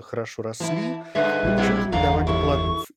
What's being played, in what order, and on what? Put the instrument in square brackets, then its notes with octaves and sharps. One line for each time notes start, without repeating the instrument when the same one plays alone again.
[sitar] E3 [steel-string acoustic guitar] E4 A5
[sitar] G2 D3 G#3 [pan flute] B4 [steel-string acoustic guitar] E5
[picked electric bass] A#1 G3
[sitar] B2 E4
[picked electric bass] G1 E2 [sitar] G#2 D3 [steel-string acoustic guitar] D4 A#5 [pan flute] F5
[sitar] D#2 [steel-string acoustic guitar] E4 A4 [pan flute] C#6